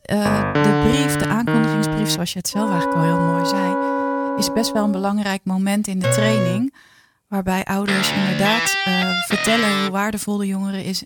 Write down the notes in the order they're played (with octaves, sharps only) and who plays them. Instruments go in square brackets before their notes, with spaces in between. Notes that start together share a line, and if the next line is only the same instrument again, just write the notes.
[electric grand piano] G1
D3
D#3
[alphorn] C#4 [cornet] B4
[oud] B2 [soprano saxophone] C#5
[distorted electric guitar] D2
E3
G4
F5
E2 D#5
D3